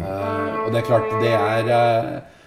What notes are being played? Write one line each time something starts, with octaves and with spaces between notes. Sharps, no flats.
A3
A3